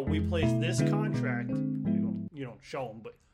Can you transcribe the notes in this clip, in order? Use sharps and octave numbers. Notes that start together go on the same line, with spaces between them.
F2 E3 G#3
B2 A3 E4
D3 G#3 B3 E4
B2 G#3 B3
D3 G#3 C4
G#2 F3 G#3 B3 E4